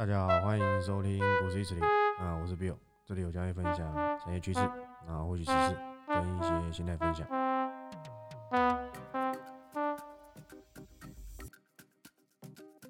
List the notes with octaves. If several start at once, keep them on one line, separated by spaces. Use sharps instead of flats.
E5
C5
B4
G#4
D4
D4
B3
C4
D4
E4
E4
C4
B3
C4
D4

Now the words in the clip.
大家好，欢迎收听股市一词里啊，我是 Bill，这里有将会分享产业趋势 啊，获取时事跟一些心态分享。